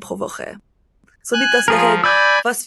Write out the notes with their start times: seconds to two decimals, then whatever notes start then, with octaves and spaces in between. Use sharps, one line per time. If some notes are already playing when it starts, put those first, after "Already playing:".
1.33 G#5 F#6
1.68 F3 F4 G#4 A#4
2.04 D5 G#5 B5 E6 G6